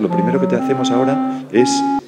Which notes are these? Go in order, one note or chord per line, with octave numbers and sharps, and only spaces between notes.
F3
F#3
C4
C#4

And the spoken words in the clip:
lo primero que te hacemos ahora es